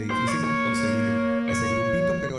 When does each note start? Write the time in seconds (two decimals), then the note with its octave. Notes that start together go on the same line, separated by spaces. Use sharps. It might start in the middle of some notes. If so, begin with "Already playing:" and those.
Already playing: A#3
0.11 C5
0.28 C#5
0.44 C#5
1.49 C#5